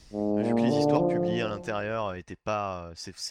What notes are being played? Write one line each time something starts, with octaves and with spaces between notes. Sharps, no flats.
G#2
A#2
D3
F3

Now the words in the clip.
vu que les histoires publiées à l'intérieur étaient pas, c'est